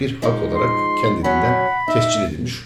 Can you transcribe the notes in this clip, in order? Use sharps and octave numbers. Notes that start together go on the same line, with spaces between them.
F3 G#3 D#4
C6
F#3 C#4 F#5 B5
D#4 E5